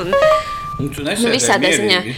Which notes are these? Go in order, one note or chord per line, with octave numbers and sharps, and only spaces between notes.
C#5
D#5
D6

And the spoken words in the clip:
Un, Un tu Nu, nesēdēji visādā ziņā.